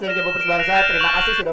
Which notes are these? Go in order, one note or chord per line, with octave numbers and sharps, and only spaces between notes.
F6 A#6 E7
D7
F#6 A#6 C7 D7 F7
F6 G6 A6 D#7 E7
C#6 F#6 F7 F#7